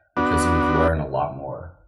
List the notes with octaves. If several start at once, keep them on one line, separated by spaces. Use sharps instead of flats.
B3 D4 F#4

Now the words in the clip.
because you learn a lot more.